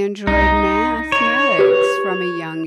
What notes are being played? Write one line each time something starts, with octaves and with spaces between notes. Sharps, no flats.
C2 D#4
C#5
G4 B4